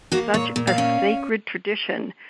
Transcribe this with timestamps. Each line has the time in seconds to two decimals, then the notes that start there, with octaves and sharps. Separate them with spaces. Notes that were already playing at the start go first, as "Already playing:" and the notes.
0.12 A#3 F#4
0.34 A#2 C#5
0.56 A#2
0.67 F5
0.78 C#4